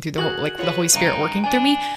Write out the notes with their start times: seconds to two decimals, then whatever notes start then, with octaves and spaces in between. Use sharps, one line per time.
0.18 F#4 G#4 A#4 F#6 G#6 F#7
0.58 F4 F#4 G#4 B4 C#5
0.93 G2 C#3 D#4 G5 D#7
1.44 D4 G#5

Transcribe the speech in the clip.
through the whole like the Holy Spirit working through me,